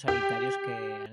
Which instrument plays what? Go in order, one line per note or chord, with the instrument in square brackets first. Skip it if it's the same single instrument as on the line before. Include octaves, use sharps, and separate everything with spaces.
[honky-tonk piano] G4